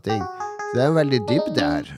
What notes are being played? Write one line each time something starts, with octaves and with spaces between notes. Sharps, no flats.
G4
F#4
G#4
G#4
D4
D#4
D4